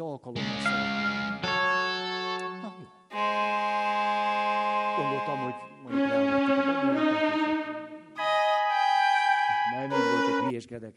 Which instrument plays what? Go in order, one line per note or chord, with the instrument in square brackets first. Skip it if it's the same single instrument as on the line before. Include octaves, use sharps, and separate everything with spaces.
[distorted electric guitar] G#3 C#4
[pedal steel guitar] F5
[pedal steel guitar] F#3 C#5 [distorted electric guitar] A4
[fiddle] G#3 C5
[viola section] C#4
D#4
[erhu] D#5 [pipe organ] G#5 B5
[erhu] G5
[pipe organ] C#4 A#4 [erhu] B4